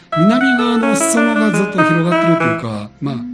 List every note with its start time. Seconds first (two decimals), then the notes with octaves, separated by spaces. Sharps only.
0.12 E5
0.41 F#5
0.58 A4
0.83 C#4
1.00 E4
1.17 D4
1.35 D4
1.53 G#3
1.78 D#4
2.11 E4
2.40 E3